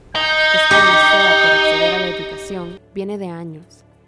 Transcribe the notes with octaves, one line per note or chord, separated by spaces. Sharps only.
D#4 G6
G4